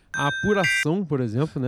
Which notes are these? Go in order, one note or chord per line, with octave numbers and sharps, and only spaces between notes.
G6
G6 B6 C7 D7 F7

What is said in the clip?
A apuração, por exemplo, né?